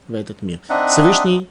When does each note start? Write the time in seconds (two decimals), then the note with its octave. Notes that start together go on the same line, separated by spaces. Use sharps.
0.70 C4 D4 D#4 D#5 E5 F#5